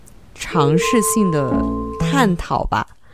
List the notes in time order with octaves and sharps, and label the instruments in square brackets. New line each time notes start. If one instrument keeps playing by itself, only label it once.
[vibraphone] E4 A4 A#4
A4 C6
[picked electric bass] A#1 A3 C#4
E3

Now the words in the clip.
尝试性的探讨吧。